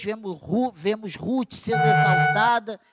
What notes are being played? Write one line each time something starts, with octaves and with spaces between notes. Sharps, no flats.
D3 D#3 F#5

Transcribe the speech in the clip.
vemos, vemos Ruth sendo exaltada